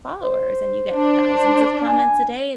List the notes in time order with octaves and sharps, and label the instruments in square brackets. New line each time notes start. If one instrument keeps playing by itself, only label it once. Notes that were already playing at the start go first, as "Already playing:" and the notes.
[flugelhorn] C5
[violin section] D4
[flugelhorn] G#5